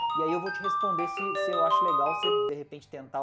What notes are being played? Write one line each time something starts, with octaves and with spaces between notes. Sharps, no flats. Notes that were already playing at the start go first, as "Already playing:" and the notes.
Already playing: A#5
D#6
G#5
G6
D6
D6
G5
G4
D5
D#6
C6
D#6
G#5
G#4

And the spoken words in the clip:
E aí eu vou te responder se, se eu acho legal você de repente tentar